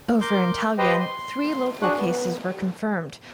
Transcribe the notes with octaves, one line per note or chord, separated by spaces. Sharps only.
A#4 C6 D6 G6
G4 B4 C5 D#5 G5
C6
D4 F#4 G#4 F#5 F#6
B3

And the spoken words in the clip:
Over in Taoyuan, three local cases were confirmed.